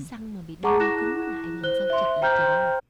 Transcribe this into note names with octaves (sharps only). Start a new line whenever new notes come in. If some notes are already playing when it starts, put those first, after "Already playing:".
G#4 F#5 A5 A#5 C#6 D6
E4 F#6 A#6 E7
C5 F#6 G7
E5 C6
C5 G5 A#5 F6 G6